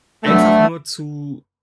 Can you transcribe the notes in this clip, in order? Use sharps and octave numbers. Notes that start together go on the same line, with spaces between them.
F#3 A3 B3 D4